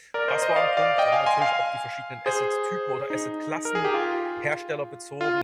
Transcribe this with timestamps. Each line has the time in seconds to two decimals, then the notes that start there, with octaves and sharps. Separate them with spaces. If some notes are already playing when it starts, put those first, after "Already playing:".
0.14 A#4 D5
0.28 C5 D#5
0.42 C5 D#5
0.56 D5 F5
0.77 D5 F5
0.98 D#5 G5
1.12 F5 G#5
1.26 G#5 C6
1.41 F5 G#5
2.26 G#4 C5
3.10 D#4
3.65 A#4
3.75 G#4
3.85 G4
3.94 F4
5.21 F4